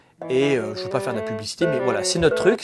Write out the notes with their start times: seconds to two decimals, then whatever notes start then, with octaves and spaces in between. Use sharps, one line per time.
0.21 E3 D#5
0.39 E3
0.56 F#3
0.74 F#3
0.91 G3
1.15 A3
1.61 A3 C5
1.79 G3
1.96 F#3
2.14 F#3
2.31 A3 B4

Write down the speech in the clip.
Et euh, je ne veux pas faire de la publicité, mais voilà, c'est notre truc,